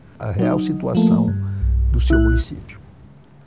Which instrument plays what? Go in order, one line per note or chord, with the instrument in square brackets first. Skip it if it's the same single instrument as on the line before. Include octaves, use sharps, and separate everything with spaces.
[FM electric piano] F#3 D#4
F3 A3 A#3
G2
[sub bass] B1
[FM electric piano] E4 F#6